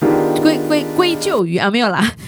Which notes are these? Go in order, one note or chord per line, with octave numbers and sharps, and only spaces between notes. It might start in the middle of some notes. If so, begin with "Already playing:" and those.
D#3 G#3 B3 D4 F4 G4